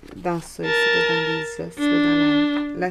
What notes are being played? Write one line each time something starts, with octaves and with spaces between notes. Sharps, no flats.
A#4 A5
D4